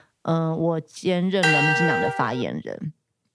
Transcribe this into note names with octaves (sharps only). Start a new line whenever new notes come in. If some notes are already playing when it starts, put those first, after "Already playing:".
G4 A#4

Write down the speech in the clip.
嗯、呃，我兼任了民进党的发言人。